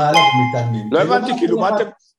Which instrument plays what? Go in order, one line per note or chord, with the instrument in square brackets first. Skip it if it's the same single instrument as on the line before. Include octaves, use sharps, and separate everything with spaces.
[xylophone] G#5 C6 C7